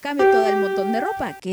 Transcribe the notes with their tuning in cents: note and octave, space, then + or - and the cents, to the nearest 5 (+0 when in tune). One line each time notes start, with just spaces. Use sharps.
G4 -15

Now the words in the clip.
cambio todo el montón de ropa, que